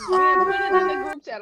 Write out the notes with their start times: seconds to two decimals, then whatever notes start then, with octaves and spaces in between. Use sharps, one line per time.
0.08 F#4
0.38 F#4
0.45 G4
0.71 F#4
0.81 G4